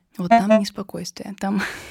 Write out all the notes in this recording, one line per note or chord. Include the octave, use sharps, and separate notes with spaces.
A#3
A3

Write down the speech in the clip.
Вот там неспокойствие, там